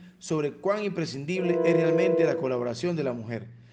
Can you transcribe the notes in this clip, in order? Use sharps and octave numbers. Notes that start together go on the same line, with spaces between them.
E4 F4 A#4 B4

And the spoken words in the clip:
sobre cuán imprescindible es realmente la colaboración de la mujer